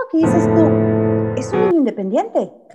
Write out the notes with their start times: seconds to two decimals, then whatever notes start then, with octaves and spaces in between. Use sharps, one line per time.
0.23 F#1 F2 A2 D3 F3 B3
1.53 B2 F#3